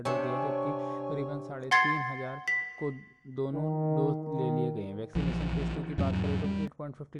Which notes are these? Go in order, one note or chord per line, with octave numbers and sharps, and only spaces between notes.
C3 D4 C#5 G#5 C#6
F#5 C6 G#6 A6 C7
B6
D#3
D#3
A#1 E3 F3
E2 G#2 F#3 C#4
G3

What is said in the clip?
डोज दिया है, जबकि करीबन साढ़े तीन हज़ार को दोनों डोज ले लिए गए हैं। वैक्सीनेशन फ़ेज़ टू की बात करें तो 8.50